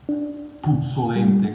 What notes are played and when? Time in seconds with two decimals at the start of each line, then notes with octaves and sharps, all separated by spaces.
0.09 D4
1.16 G3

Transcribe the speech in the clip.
puzzolente